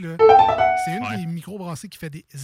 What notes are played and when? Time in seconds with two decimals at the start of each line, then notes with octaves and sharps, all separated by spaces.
0.19 A4
0.29 G5
0.39 A5
0.49 E5
0.58 F#5